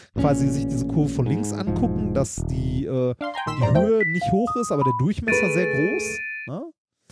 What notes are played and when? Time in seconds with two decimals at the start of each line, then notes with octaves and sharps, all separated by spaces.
0.16 A1 A#2 D3 C#4
1.26 G#2
1.67 E1 G#2 F3
2.38 D#1
3.21 D4 F5 C6
3.34 G5 G#5 A#5 C6
3.46 A#1 D#3 C6 E6 B6 E7
3.61 C3 C5 D5 A#5
3.75 F2 A3 C4 G5
4.01 B6
4.21 F5
4.47 D#6
4.81 B5
5.28 A3 G#4 B4 A6 D7 D#7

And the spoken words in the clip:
Quasi sich diese Kurve von links angucken, dass die, äh, die Höhe nicht hoch ist, aber der Durchmesser sehr groß. Ne?